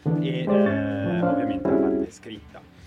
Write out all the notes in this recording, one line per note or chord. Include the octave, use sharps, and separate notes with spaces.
D3 E3 A3 B3 D4
G#3 G4 C5 D5
G#2 C#4 C#6 A6
A2 F3
C#4 D4 C5 F5
G3 C4 C#4 E4 F#4 G#4